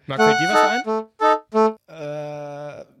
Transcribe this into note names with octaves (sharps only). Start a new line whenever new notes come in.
A3 F#5
D#4 A4
A3
D#4 A4
A3